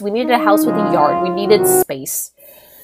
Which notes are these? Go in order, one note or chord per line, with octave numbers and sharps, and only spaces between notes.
D#4
F#2 C#3 F3 G#3 F4
F2 C3 D#3 F#3 F#4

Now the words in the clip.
We needed a house with a yard. We needed space.